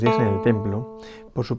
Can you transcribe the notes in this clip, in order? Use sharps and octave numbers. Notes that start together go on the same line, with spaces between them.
A3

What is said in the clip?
días en el templo. Por su